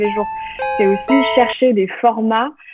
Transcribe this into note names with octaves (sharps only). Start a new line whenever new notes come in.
A5
C5 G#5
A4 E5 A#5 B5 C7 C#7